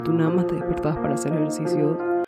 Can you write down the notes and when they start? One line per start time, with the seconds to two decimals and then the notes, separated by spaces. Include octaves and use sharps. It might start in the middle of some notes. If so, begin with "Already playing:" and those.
Already playing: A#2 A#3
0.26 F3
0.61 F3
0.96 A#3
1.31 D#4
1.65 F3
2.00 F4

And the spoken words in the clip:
Tú nada más te despertabas para hacer ejercicios